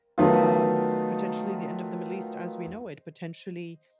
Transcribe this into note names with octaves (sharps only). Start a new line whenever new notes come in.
D#3 F#3 A3 B3 D#4 F4